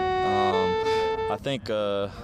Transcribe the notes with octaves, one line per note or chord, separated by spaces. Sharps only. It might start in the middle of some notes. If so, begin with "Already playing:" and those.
Already playing: F#4
A4
A4
A4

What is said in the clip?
Um, I think uh,